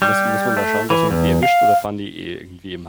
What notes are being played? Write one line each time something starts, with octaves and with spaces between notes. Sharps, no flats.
G3
A3
E3
E2
F5